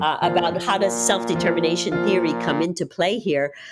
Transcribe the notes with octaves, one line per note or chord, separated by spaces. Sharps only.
A#2 F3 F4
A#2
F3 F4
A#2 F3 F4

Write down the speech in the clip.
uh, about how does self-determination theory come into play here?